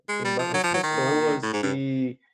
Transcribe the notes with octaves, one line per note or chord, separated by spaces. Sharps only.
G#3
G3
F3
F#3
F3
F#3
D#3
A2
G#2
G2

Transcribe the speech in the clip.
Tem bastante Nossa, é pessoas merda. que.